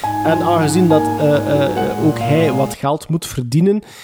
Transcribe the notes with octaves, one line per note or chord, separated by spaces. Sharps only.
G#2 G#5
F3
G#5
G#2
F#5
G#2
A#3 G#5
A#3
G#2
F#3
G#3 F#5
A#2
A#2 F5
G#3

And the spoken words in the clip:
En aangezien dat uh, uh, ook hij wat geld moet verdienen,